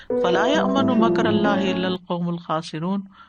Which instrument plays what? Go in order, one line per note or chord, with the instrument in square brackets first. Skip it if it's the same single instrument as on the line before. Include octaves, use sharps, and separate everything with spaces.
[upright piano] B3
E4
G3
A2
F3
A2
C#4
C#4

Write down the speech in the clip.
فلاح امن مکر اللہ القوم الخاصرون